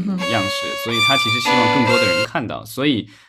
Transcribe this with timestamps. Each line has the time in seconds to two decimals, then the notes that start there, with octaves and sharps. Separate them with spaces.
0.19 C#5
0.91 D6 D7
1.45 B3 D4
1.88 C5 F6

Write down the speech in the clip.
样式，所以它其实希望更多的人看到，所以。